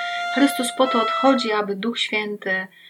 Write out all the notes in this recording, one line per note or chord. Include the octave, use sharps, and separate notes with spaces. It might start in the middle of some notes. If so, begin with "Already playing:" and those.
Already playing: F5
E5